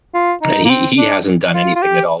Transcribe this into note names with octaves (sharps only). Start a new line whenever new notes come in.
F4
D#4
A#3
C4
D4
F4
F4
G4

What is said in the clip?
and he he hasn't done anything at all.